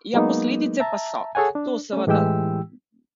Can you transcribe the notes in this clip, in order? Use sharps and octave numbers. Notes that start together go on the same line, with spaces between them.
F#3 G#3 A#3 B3 D#4
E5 A5 A#5
G#4 A4 C#5 F#5 G#5
D4
A3 C#4
A2 E3 G#3 G4 G5 E6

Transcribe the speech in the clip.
Ja, posledice pa so. To seveda